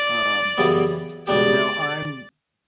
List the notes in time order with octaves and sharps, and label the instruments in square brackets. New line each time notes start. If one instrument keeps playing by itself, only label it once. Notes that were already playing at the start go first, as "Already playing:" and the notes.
Already playing: [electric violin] D5
[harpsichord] F#2 C#3 E3 G3 B3
[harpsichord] C#2 B2 G3 D4 G4 [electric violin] D5